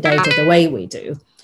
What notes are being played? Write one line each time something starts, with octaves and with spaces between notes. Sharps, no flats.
E4
F#4
F#3
C5
B4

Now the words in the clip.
data the way we do.